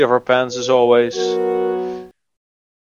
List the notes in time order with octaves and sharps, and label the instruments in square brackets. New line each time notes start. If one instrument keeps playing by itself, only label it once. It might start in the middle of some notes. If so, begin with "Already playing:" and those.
[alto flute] B4
[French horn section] F#3 B3 F#4 [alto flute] A#4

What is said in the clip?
of our pants as always.